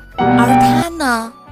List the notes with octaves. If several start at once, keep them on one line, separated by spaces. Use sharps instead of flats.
B2 G3 A#3 F#5
G5